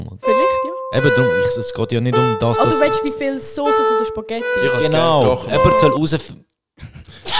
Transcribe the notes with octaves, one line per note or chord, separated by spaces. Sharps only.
C5
B4
A4
A4
A4
B4
C5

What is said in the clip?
Mann. Vielleicht, ja. Eben darum, ich, es geht ja nicht um das, Ah, dass... du willst wie viel Soße zu der Spaghetti? Ich genau, gerne gebrochen, jemand soll raus...